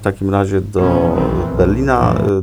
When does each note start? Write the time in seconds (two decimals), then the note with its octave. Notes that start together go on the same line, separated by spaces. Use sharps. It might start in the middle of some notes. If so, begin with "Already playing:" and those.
0.79 F#1 F2 B2 F3 B3 C#4
1.12 B1 D#3 E3 C4
1.46 B1
1.95 F2 A2 E3 A3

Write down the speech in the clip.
takim razie do Berlina, e,